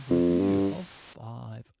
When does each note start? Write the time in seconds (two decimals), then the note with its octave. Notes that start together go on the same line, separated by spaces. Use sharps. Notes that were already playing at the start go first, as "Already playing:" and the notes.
0.10 F2
0.40 G2